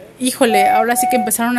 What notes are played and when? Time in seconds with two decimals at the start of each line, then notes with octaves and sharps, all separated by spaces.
0.50 F#5
0.95 F#5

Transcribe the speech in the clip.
híjole, ahora sí que empezaron